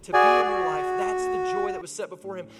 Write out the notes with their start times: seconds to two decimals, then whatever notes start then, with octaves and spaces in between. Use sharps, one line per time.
0.13 F#4 G#4 D5 G#5
0.48 F#4